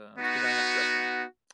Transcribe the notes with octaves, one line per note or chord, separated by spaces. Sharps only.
B3 D#4 F#4